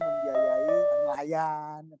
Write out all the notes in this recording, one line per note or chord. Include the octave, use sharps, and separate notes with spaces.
E5
D#5
D5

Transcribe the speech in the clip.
membiayai nelayan,